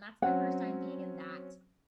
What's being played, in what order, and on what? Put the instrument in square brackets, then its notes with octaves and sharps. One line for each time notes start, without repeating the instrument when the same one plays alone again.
[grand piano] F#3 C4 C#4 [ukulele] F#5